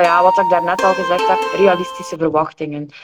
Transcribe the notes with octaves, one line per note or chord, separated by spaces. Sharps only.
A#5
C5
A4
C5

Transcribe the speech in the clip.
ja, wat ik daarnet al gezegd heb, realistische verwachtingen.